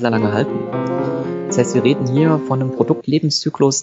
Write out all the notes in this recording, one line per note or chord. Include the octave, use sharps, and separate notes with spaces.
C#3 A#3
C3 G#3
A#2
F3
C3 E3
F3
C#3
E3
C#3 F3
G3
A#2
C3 G#3
A#2 A#3
C3 C4
C3
A#2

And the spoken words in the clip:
sehr lange halten. Das heißt, wir reden hier von einem Produktlebenszyklus,